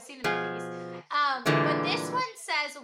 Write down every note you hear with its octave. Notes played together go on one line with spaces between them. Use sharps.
B2 F3 G#4
A#2 D3 E3 G3 G#3